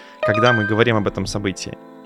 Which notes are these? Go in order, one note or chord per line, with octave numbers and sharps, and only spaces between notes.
D#5
D#6
G6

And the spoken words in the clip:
когда мы говорим об этом событии.